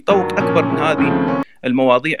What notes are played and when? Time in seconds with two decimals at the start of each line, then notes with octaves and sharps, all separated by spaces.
0.09 G2 D#3 F#3
0.39 A#2 F3 A#3 C#4
0.69 D#3 G#3 C#4 E4
0.98 D#2 C#3 F3 A3 C4
1.28 C#4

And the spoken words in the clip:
طوق أكبر من هذه المواضيع